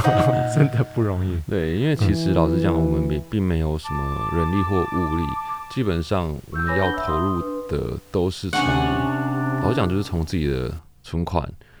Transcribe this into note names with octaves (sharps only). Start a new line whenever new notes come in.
D#4 D#5 F#5
E3
A5 D6
C#6 E6 G6
B4 C#5 G#5 B5 D6 A#6
D4 F#5 B5 G6 G7
E5 E6
C6 D#6
D4 B4
C3 C#4 D4 F#4 F#5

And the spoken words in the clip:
真的不容易。对，因为其实老实讲，我们没并没有什么人力或物力，基本上我们要投入的都是从老实讲，就是从自己的存款，